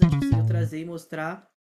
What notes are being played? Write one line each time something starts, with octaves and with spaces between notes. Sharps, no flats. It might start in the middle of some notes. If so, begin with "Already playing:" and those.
E3
C#3
C#4
A2